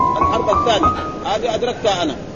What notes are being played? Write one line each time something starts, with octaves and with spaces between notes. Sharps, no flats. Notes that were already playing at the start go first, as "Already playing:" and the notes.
Already playing: B5 C6
C#6
D6
D#6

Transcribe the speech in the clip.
الحرب الثانية. هذه أدركتها أنا